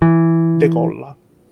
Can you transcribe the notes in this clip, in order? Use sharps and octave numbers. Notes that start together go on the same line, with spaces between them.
E3